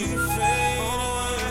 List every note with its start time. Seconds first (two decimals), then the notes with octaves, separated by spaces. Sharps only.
0.16 F6
0.28 G#5
0.40 G#5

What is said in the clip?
You fade away.